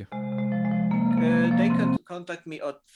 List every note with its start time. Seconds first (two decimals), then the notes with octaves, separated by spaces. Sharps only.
0.12 C3 G#3
0.32 C3
0.38 G#3
0.52 F3
0.65 G#3
0.71 F3
0.91 C3 A#3
1.11 C3
1.17 A#3
1.30 F3
1.45 A#3
1.51 F3
1.70 C3 C4